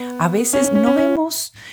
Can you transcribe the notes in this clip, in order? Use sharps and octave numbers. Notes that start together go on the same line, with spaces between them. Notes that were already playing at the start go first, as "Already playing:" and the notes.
Already playing: B3
C#4
C#4
C#4
C#4
C#4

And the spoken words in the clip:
a veces no vemos